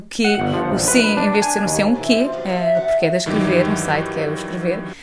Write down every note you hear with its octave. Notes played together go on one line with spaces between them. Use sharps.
F#5
G1
F3
A#1
B4
D4
G#5
D#2
F2 A#2 F3 D4 E4
F#2 G3 C4 F4 C5
G#2 D#3 F3 F#3 D4 G4
F#3 D#4 C#5 E5
D#3 G3 E5 F#5 A5
G2 D#3 E3 F#3 D#4 G4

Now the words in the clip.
que, o C, em vez de ser um C, é um Q, porque é da escrever, um site que é o escrever,